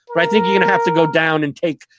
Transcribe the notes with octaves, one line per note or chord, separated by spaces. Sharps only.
A#4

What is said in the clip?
But I think you're going to have to go down and take